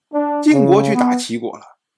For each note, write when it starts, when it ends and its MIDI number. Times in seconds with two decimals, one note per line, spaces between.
0.13 0.42 62
0.52 0.93 49
0.94 1.17 59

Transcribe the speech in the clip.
晋国去打齐国了，